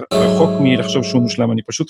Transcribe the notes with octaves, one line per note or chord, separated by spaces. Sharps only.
G#2 F#3 G#3 A3